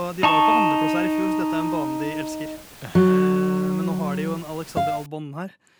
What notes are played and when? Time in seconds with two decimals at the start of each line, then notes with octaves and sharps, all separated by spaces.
0.23 D#4 A5 C#6
2.95 F#3
4.77 F5